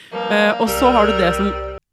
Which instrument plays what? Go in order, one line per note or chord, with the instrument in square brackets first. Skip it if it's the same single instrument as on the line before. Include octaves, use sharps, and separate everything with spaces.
[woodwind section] G2 F3 G3 [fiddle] A#3
[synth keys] C2 [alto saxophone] G3 [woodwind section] C4 D5 E6 [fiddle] A#4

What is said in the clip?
Uh, og så har du det som